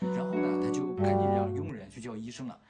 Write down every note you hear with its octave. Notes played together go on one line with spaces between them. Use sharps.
F#3 B4
D4 F#4 C#5
G2 G3 A3 F#4